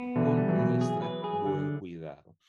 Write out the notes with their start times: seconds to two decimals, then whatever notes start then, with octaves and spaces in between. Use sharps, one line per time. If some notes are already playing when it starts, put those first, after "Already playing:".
Already playing: B3
0.16 B2 D3 E3
0.37 G3
0.48 E3 F#3
0.59 B2
0.81 G#4
1.02 B4
1.24 G#4
1.46 D3